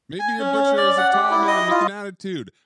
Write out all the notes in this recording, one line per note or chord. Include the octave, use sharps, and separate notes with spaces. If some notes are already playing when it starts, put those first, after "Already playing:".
G#5
C#4
C#4
D5
F#5
G4
E4
D#5
F4